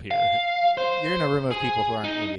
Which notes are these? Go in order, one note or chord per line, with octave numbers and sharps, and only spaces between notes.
F5
C5
G#4
D#4